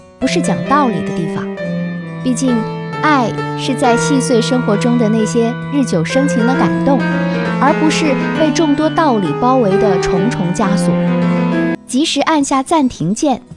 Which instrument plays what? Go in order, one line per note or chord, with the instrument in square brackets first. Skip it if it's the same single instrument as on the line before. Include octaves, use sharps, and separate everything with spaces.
[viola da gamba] F3 [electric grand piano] E5
[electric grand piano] D5
[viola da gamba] G3 [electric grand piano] D#5
[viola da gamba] F3 [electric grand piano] D5
[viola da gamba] E3
[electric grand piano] A4
[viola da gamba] D3 [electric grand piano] A4
[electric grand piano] A4
[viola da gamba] E3 [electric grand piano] A#4
[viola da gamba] E3
[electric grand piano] B4
[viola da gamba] E3 [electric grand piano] B4
[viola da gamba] F3 [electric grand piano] C5
[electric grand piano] C5
A#4
E4
D#4
C#4
A#3
[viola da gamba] F3 [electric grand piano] A3
[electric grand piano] G#3
A3
B3
D#4
[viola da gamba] D#3 [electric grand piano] D4
[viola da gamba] D3
[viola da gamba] D#3 [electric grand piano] G#4
[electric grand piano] G4
F#4
G4
[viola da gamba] D#3 [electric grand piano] D4
[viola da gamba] F3 [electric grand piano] C4
[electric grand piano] B3
A3
B3
E4